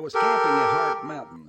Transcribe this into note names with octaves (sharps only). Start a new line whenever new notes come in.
G4 A4 A#4